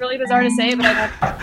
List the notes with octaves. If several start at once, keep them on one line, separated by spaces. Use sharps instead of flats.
G3
B3
A3
B3